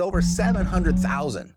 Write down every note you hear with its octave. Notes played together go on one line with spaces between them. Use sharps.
F3
F#3
F#3
G3
G3
F#3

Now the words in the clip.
over 700,000.